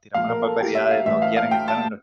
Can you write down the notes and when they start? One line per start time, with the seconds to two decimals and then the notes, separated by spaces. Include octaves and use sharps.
0.14 A#1 A#2 F3 F5
0.30 A#4
0.44 A4
0.61 G4
0.75 E5
0.91 F5
1.06 A1 A2 E3 E5
1.22 F5
1.37 F5
1.51 G5
1.68 A5